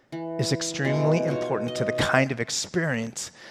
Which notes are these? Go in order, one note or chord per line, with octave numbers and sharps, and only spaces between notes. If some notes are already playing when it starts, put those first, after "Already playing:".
E3
B2 E3 G#3 G4
D#4 F4 F#4 C#5
D#5